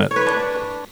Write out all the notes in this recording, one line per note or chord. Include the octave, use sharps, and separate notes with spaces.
C#5
B4
C#5
D4